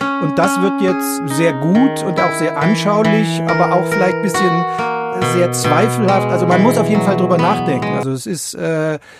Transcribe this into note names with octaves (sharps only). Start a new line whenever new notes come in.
C#4
C#4
G#4
D#4
D#3
E4
E3
E3
A#4
A#4
F#4
A#3
B2
B2
G#3
E3
F#3
B3
G#3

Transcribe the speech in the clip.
Und das wird jetzt sehr gut und auch sehr anschaulich, aber auch vielleicht bisschen sehr zweifelhaft. Also man muss auf jeden Fall drüber nachdenken. Also es ist, äh,